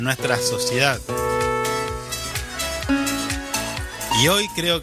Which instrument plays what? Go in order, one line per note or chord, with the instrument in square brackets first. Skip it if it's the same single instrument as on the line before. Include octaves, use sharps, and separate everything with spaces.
[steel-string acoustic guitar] B2 B4
[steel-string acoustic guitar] B2 [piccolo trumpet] A4
[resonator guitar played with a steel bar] C#4
A#5